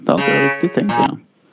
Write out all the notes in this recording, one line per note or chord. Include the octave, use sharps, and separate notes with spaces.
C#3
A#2